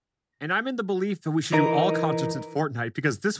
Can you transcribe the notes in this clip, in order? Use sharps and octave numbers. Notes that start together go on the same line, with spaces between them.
E3 D#4 A#4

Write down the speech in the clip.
and I'm in the belief that we should do all concerts in Fortnite because this